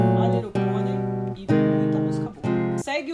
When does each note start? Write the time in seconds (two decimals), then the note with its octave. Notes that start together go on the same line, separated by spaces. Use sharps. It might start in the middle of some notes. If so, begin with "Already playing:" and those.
Already playing: A#2 F#3 A3
0.55 B2 G3
1.48 C3 D#3 G#3 D#4
2.44 C3 F3 G#3